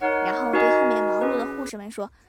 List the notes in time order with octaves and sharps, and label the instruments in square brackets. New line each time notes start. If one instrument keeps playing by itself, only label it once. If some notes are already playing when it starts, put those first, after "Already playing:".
Already playing: [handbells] D#4 A#4 C#5 F#5
D#4 F#4 A#4 D#5 G#5
C#4 G#4 B4